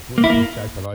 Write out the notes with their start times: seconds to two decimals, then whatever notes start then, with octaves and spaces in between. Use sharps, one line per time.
0.18 A#3
0.24 E4
0.30 A#3